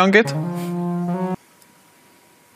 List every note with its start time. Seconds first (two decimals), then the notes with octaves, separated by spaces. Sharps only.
0.25 C#3
0.34 D#3
0.43 F3
1.08 F3
1.14 F#3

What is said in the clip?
angeht?